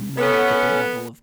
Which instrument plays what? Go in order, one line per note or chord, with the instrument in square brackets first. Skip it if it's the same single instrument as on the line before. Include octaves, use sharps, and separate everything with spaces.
[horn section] B3 [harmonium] C#4 [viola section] A4 F#5